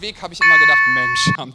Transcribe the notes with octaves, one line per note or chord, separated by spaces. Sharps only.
C#6 A6 C#7 D#7